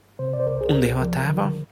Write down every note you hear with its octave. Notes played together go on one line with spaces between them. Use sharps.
C3 C5
D5
C5
C2 A#4
G#4
C2 A#4
F3
D3